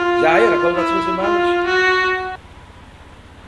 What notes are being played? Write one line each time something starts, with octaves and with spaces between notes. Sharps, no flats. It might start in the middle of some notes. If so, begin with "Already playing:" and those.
Already playing: F4
F4
E4
F4
F#4